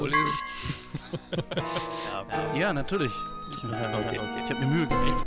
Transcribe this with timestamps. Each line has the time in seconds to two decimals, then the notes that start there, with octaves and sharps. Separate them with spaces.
0.13 C6 C#6 G#6 B6 C7
1.60 A#2 E3
2.32 D#3 G3 A3 E4 A4 G5
2.93 D#6
3.73 E4 G4 G#4 F#5
4.17 A#3
4.91 D3 B3 C5 F#5 E6 F6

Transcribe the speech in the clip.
vorlesen? ja, ja. Ja, natürlich. Okay. okay. Ich habe mir Mühe gegeben.